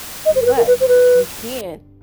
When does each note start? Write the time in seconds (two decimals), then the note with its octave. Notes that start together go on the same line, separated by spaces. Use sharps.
0.25 D#5
0.35 C5
0.42 A#4
0.45 B4
0.57 A#4
0.67 B4
0.80 C5
0.88 B4